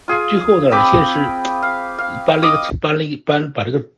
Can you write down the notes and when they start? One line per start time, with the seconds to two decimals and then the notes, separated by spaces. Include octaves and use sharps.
0.08 F4 G#4
0.71 C4 B4 B5 D6
1.62 F5
1.98 F5
2.42 D#5 D6 D#6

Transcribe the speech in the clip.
最后呢，而且是搬了一个搬了一搬把这个。